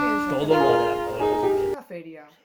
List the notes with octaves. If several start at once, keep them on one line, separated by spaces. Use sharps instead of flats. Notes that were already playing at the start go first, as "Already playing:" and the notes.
Already playing: D4
F4 A#4
G#4
A#4
D#4 G#4
G#4
G4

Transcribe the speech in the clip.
piensas, Todo lo ha adelantado la Si haces pandemia. una feria